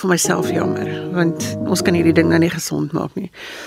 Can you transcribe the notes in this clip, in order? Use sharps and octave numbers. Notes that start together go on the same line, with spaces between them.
D#3 G#4
F#4
G#2
F4
D#3 F#4
D#3
D#3
D#3
G#2
G#2
F#2 F4
F#2
F#2 D#4